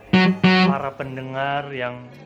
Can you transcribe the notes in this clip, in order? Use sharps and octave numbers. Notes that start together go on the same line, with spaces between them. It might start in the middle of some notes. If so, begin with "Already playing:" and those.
F#3
F#3